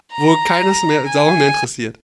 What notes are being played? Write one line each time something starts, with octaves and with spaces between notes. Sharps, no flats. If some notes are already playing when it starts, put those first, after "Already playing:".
A#5
G#5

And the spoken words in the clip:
wo keines mehr Sau mehr interessiert.